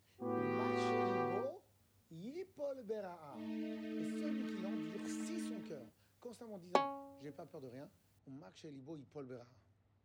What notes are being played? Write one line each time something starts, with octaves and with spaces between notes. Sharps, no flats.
A2 B3 F#4 G4
A3 D#4
C#4